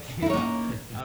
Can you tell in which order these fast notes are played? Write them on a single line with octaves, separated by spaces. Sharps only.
E4 D#4 C#5 A#3 C#4